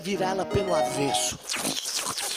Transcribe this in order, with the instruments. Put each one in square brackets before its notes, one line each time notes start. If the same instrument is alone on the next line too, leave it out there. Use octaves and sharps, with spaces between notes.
[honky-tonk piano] D#3 A#3 D#4
[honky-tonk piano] F#2 C#3 F#3 D#4 [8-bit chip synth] G#4
[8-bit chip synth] D#5
F#5
[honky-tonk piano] C#3 F#3 D#4
[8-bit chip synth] G#5
F#5